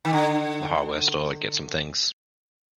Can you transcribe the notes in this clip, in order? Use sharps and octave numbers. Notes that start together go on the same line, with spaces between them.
D#3
D3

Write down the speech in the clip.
the hardware store and get some things.